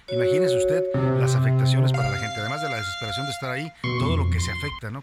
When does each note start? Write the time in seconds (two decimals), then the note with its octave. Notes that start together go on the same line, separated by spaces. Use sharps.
0.08 F#4 C#5
0.94 C3
1.94 F5
3.84 B2 C6 C#6
4.00 F2
4.38 C6